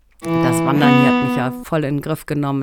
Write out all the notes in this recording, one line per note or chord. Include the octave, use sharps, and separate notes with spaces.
E3
B3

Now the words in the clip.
Das Wandern hier hat mich ja voll in den Griff genommen.